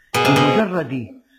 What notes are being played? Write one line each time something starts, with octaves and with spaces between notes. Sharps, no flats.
B2 G#4
C3
B2